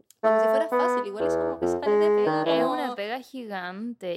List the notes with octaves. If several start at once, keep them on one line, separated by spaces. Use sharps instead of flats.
A3
B3
E2
F2
G#3
D#3
E3